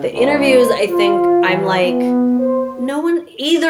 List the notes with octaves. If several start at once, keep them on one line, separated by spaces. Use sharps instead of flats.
C#2
C5
F4
E3
B3
C5